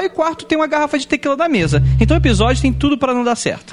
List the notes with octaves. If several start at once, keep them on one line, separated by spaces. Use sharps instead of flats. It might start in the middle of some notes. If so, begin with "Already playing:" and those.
C2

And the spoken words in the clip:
E quarto, tem uma garrafa de tequila na mesa. Então o episódio tem tudo pra não dar certo.